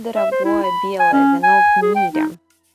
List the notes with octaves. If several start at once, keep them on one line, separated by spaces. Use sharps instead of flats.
E5
C5
E4
B5
G#5
C#4
G#5
G#4
G5
D#4